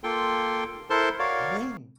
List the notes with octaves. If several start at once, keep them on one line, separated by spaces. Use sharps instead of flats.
A#3 F4 A4 G5 C6
E4 A4 A#4 C5 A5 C6
F#4 A#4 C#5 D5 F5